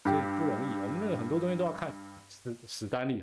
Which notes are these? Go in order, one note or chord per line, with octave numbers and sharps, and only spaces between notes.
G2 G4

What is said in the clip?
所以不容易。我们那个很多东西都要看史史丹利。